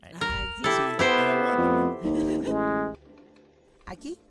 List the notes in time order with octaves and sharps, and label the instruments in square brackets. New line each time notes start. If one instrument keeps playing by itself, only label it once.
[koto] A#4
[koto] E4 A4 [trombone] G4
[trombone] B3 [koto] E4 G4 C5
[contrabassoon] F2
D#2
[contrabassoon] A1 [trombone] G#3